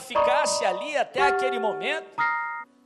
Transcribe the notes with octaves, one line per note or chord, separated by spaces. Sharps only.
D5 D#5 A#5 B5 C#6 D#6
G4 F#5 C#6 F6 A6
A#5 D#6 F6 A#6 C7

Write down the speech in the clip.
ficasse ali até aquele momento.